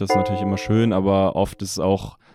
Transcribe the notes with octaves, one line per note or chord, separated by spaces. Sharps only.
D#4 A4 C5 F#5 B5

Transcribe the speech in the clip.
Das ist natürlich immer schön, aber oft ist es auch,